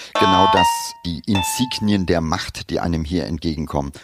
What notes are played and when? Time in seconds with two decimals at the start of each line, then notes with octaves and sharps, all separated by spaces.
0.15 A3
0.57 A#5
1.35 A5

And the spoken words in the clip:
genau das, die Insignien der Macht, die einem hier entgegenkommen.